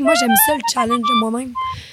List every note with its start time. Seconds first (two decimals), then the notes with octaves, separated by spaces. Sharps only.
0.05 E5
0.16 F5
0.28 G5
0.39 A5
0.51 A#5
0.63 A#5
0.77 C6
0.90 D6
1.03 D6
1.55 C6